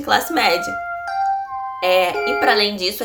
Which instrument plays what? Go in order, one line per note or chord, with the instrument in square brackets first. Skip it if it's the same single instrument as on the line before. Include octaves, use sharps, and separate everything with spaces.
[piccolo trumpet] F5
[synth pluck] G5
[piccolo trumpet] C6
[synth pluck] G#4 D7 [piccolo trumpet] F5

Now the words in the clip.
classe média. É, e para além disso,